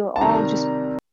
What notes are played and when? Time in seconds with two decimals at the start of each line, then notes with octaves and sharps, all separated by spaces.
0.16 A5
0.21 C3 D#3 G3 C4 A#5